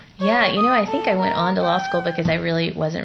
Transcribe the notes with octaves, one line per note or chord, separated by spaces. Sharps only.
C#5
D#6
A4
A#4
G5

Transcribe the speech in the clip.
Yeah, you know, I think I went on to law school because I really wasn't